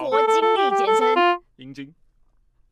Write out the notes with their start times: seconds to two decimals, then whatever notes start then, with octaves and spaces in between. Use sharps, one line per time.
0.12 A4
0.27 A4
0.42 A4
0.57 G4
0.71 G4
0.87 A4
1.01 A4
1.16 F4